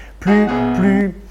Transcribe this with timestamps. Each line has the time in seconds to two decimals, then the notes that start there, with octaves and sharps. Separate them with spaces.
0.27 D#4 F#4 G#4
0.47 A#1 B3 G#4 F#5
0.83 C4